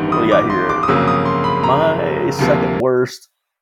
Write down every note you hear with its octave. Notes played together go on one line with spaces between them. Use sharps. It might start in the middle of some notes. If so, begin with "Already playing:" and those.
Already playing: A1 G2 D#3 G3 B3
D#6
D6
C6
D6
D#6
G1 F2 C#3 F#3 A#3 E6
D#6
C6
B5
A#5
D2 C3 F3 A#3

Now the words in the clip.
What do we got here? My second worst,